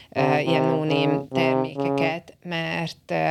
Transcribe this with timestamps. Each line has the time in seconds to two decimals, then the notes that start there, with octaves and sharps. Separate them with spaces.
0.16 C3
0.45 C3
0.88 C#3
1.32 C3
1.76 C#3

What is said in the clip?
ilyen no termékeket, mert